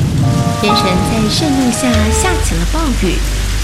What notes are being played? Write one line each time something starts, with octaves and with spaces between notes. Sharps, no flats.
C#3 A#3 D5
D#3 G#4
F#4
D#5
A4